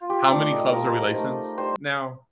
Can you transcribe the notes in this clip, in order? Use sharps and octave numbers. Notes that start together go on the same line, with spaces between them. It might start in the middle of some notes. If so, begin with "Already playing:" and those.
Already playing: F4
G4
A3 D#4 D5
D#5
F3 A#4
A3 D#4
G3 C5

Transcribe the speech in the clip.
how many clubs are we licensed now?